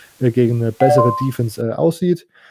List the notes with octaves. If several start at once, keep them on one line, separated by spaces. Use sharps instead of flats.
F#5
D5
C6